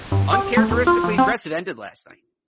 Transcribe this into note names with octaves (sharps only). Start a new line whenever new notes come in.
G2
G4
A3
E2
F4
F3
C4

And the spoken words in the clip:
Uncharacteristically aggressive ended last night.